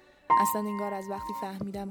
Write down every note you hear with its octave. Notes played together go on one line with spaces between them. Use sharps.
A#5 C6